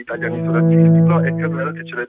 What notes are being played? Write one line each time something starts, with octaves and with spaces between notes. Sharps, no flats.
A2 E3